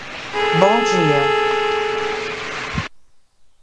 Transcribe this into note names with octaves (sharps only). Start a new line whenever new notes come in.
G#4 A4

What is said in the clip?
Bom dia.